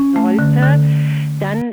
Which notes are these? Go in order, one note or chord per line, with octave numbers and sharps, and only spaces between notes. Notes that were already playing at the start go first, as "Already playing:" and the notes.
Already playing: C#4
A3
D3
D3